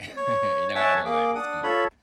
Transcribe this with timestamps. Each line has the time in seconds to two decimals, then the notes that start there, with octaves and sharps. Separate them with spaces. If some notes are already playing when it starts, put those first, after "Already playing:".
0.17 C#5
0.75 C#5 E5 F#5 G#5 A5
1.05 A#3 G#4 D6
1.35 D4 F#5 D#6
1.63 F4 A4 C#5 B5